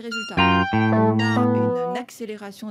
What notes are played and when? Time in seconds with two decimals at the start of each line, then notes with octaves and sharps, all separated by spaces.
0.11 F6
0.37 F#2 F4 G5 A#5
0.73 A2
0.92 A3
1.19 A#5
1.36 B3